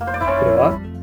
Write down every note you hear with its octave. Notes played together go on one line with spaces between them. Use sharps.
A#3
C5
D5
E4
C#4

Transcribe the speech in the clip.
これは